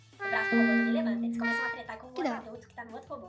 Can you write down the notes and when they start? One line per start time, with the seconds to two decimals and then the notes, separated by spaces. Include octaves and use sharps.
0.21 G4
0.52 A#3
1.43 A#4